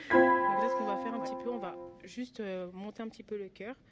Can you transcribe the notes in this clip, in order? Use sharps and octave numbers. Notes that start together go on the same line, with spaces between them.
C4 F4 B5 G#6 B6